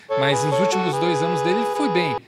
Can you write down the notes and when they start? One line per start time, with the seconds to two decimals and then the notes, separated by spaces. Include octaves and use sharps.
0.10 A4 C#5
0.32 G#4 B4
0.52 A4 C#5
0.72 F#4 A4
0.93 G#4 B4
1.75 G#4 B4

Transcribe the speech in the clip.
Mas nos últimos dois anos dele, ele foi bem.